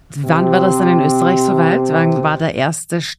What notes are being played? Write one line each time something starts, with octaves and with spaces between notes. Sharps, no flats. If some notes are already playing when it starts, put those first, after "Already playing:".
C3 C4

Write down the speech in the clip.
Wann war das dann in Österreich soweit? Wann war der erste